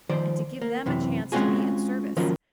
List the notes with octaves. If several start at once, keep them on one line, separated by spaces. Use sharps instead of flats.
D#3 F3 C5 D5
A#3
F#2 C3 E3
G#3 C4 C#4 F4 F#4 G#4
D#3 F3 F#3 A#3 C#4 F4